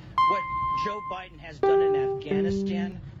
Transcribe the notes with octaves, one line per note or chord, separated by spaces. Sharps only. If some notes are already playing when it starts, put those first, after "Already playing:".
C6
G4
G3